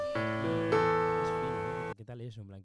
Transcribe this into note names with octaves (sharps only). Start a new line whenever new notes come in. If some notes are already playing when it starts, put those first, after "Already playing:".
Already playing: D5
A2
E3
E2 A4